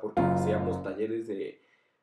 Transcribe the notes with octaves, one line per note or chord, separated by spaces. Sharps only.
F#1 F#2 C#3 F#3 F4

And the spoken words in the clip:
porque hacíamos talleres de,